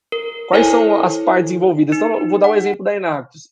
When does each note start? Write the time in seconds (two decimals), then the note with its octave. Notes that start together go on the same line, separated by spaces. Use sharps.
0.12 A#4
0.53 E4 A4 A#4 C5 C#5 G#5
1.92 D#4
2.44 F#5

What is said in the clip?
quais são as partes envolvidas? Então, eu vou dar um exemplo da Enactus.